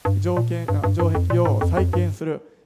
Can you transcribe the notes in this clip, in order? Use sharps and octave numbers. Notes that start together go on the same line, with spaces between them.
G2
A#2
G2
G2
G2
F2
A#2
G#2
F2
F2
G2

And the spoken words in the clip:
城壁を再建する